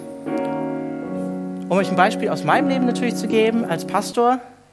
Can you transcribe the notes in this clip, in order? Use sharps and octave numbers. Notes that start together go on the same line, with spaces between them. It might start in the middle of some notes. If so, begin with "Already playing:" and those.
Already playing: D#3 A#3 C#4 F#4
D#3 A#3 C#4 F#4
F#3 C#4 F#4 B4
F#3 C#4 F#4 B4
D#3 F#3 C#4 F#4
D#3 F#3 C#4 F#4